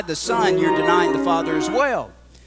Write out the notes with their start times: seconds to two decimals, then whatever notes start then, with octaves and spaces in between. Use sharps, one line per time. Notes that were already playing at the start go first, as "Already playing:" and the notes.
0.24 E3 F#3 F#4
0.63 D#4 F4 G4 G#4 A#5
1.06 C#4
1.39 D#4 F4 F#4 F#5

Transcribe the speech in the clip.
the Son, you're denying the Father as well.